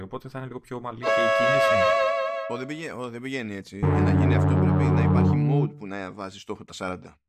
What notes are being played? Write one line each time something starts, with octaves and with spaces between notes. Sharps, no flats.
C#5 E5
F#2 D3